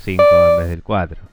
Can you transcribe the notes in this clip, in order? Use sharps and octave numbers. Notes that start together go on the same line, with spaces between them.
D5